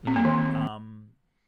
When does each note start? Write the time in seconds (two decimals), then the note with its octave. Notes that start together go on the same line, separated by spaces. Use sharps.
0.07 C4
0.16 A#3
0.25 D#3